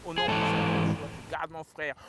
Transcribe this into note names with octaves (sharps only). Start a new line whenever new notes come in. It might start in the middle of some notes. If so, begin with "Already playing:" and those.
G#4
G#2 E3 A4